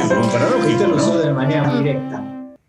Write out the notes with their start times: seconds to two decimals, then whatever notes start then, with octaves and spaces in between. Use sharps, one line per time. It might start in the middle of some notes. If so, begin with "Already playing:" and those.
Already playing: E4
0.10 G3 C5
0.54 F4
0.99 E4 D5
1.44 D4
1.88 C4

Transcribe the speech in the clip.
paradójico, Esto lo usó de manera muy directa.